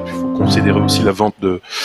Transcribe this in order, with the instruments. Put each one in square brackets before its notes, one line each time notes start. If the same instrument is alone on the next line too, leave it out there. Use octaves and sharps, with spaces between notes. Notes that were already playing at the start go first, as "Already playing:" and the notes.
Already playing: [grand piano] F2 C4 D4
C4
[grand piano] G2 [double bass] D3
[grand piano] C4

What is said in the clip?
faut considérer aussi la vente de,